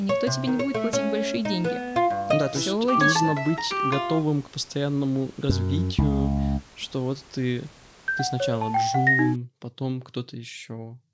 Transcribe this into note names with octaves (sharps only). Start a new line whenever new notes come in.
C#5
C3
D#3
C#5
A3
C#4
D#4
B3
F4
G2
D#5
E3
G4
C#5
A5
E5
A#5
G4
F4
F#2
C#2
G6
F#5
C#5
A5
G5
F#5
A#6
D#4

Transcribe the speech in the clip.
и никто тебе не будет платить большие деньги. Да, то есть логично. нужно быть готовым к постоянному развитию, что вот ты, ты сначала Джун, потом кто-то еще.